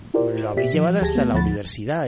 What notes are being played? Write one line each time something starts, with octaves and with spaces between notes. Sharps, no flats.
E4 F4 G4 A#4 C5 D5
A#2 G4 D5 E5 B6
F3
D2 G4 G#4 A5 G#6 A#6
A3 B3
D2 F3 F#5 B5 A6